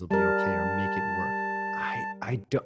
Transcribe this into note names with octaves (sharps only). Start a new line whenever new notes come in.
G3 A#4 A5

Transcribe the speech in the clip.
will be okay or make it work. I, I don't,